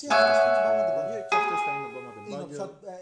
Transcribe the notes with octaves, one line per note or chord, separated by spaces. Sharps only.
C#5 E5 F#5 G#5
G#4